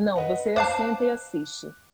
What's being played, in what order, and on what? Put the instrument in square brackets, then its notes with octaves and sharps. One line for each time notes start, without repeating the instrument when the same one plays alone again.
[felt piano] B4 D#5 F#5
[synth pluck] C5 F5 A5 [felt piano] D6 F#6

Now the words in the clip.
Não, você assenta e assiste.